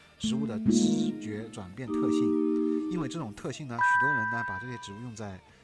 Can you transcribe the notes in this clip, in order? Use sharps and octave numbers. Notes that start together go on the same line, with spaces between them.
A3
G#3 A#3 B3 D#4 F4
A#3 D#4 G4 D6
B5 G6